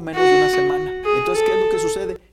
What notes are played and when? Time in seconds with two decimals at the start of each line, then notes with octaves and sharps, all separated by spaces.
0.14 F#4
1.04 G#4
1.34 A4